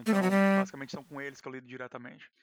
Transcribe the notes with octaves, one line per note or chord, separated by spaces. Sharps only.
A3
G3
F#3
G3